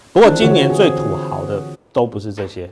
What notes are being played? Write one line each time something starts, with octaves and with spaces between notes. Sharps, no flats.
E3 C4 D4
D3 E3 F3 F#4 C#5
C4 G#4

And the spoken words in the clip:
不过今年最土豪的都不是这些。